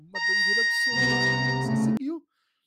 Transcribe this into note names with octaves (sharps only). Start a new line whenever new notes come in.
A#5
C2 C3 B3
A2 C#3 A3